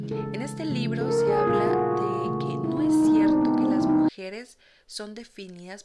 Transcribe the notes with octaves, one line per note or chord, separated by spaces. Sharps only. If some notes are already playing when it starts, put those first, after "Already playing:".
Already playing: C#3 E3 G#3
A4
C#3 F3 A3
A4
A#4
G#4
A#2 G3 A#3 F4
F#4
C#3 E3 A3
E4
D#4
D#4
E3 G#3 B3 D#4
D4
C4
B3
C4
C#3 F3 A3 E4
D#4